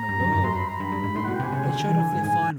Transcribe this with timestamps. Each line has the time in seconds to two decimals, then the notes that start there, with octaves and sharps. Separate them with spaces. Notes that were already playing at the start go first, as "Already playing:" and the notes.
Already playing: A#5
0.08 G2
0.20 F#2
0.32 G2
0.44 F#2 C6
0.56 B5
0.68 A#5
0.80 G2 B5
0.92 G2
1.04 G#2
1.16 A2 C6
1.24 B2 F#5
1.34 G5
1.40 C3 G#5
1.52 C#3
1.64 D3
1.76 D#3
1.88 E3
2.00 D3
2.12 G#2
2.23 A2 G#5